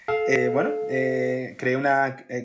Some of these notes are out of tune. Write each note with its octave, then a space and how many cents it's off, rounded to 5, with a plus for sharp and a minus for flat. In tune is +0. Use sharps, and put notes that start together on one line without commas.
A4 -25 F5 +0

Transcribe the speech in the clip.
eh, bueno, eh, creé, una,